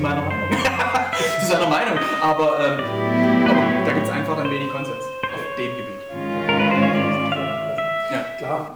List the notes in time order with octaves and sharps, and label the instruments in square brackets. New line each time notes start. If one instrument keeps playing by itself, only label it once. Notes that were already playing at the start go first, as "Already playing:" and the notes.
Already playing: [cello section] F#2 C#3 F3 [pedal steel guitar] C#5
[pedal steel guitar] C5
E5
D#5
[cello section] A2 F#3 B3 E4 G4 [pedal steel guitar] D5
[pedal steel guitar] B4
C5
C#5
C5
C5
C#5
[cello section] G#2 D#3 G#3 C#4 F4
[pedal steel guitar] A#4
B4
C5
C#5
D5
F5
E5
E5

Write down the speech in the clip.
meiner Meinung. zu seiner Meinung. Aber, ähm, aber da gibt es einfach ein wenig Konsens auf ja. dem Gebiet. Ja, klar muss zusammenpassen. Ja. Klar